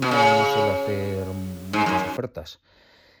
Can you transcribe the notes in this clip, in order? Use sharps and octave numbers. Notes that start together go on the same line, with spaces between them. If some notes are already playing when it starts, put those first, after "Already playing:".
B2
C#3
G#2
F#2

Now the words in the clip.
no, no suele hacer muchas ofertas.